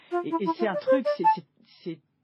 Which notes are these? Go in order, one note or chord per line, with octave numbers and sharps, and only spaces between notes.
F4
E4
E4
F4
D5
C5
D5
A5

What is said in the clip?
Et, c'est un truc, c'est-